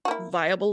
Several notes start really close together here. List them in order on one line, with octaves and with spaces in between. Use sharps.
F#4 A#3 E4